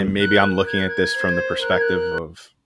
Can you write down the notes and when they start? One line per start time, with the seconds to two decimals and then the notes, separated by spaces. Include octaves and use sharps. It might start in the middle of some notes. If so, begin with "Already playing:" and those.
0.20 A#4 F#6
0.67 G#6
0.78 F#6
0.89 G#6
1.15 C5
1.61 A#4 F#6
1.72 G#6
1.81 F#6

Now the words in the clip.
and maybe I'm looking at this from the perspective of